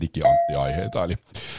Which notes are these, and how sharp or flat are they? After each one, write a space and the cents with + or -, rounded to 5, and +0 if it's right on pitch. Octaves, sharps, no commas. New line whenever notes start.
F5 -35